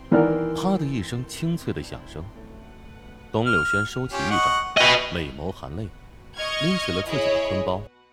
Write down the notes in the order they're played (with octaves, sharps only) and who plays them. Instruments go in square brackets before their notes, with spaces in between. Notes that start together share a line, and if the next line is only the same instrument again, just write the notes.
[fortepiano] D#3 E3 A#4 D5 F#5 F6
[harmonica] F6
C#4 F4 G4
D#5 F#5 C#6
[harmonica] G#4 E5 G5 [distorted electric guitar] B4 D#5
[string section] D#5 C#6 F6 G#6
E4 G#4 C#5 D#5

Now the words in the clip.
啪的一声清脆的响声，董柳轩收起玉掌，美眸含泪，拎起了自己的坤包，